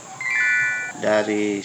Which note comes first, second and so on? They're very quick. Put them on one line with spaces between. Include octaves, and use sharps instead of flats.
C7 B6 D7 A6 F#6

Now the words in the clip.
dari